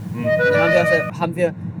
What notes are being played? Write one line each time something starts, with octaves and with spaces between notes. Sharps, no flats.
D#5
B4
D5
D#5
D#5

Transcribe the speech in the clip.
Hm. Und dann haben wir, also- haben wir,